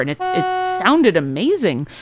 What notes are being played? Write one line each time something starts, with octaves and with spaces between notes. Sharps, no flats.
F#4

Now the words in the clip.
And it, it sounded amazing.